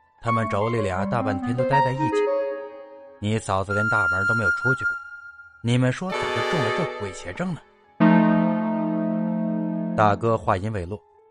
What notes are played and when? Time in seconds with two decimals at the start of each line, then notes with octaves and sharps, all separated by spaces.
0.28 C#6
0.41 A3
0.61 C6
0.78 C#5
0.94 G3
1.17 C4
1.41 B3
1.58 C5
1.73 A#5
1.99 D#4
2.12 G#4
2.27 C#5
3.69 F6
6.11 B2 G#4 A4 D5 D#5
8.00 F3 A3 D#4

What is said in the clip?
他们妯娌俩大半天都待在一起，你嫂子连大门都没有出去过，你们说咋就中了这鬼邪症呢？大哥话音未落。